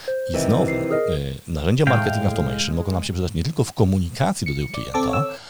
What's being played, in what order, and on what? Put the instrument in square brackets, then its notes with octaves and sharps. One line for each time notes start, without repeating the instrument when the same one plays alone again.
[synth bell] C5
[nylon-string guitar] C3 D#3 E3
[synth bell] C7
G#4 A#4 D#5
[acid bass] A2 [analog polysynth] G#3 [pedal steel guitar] F5 G5
[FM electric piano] C#7
D5
C4 A4 A5 D6
C#5 E6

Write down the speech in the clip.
I znowu narzędzia marketing automation mogą nam się przydać nie tylko w komunikacji do tego klienta,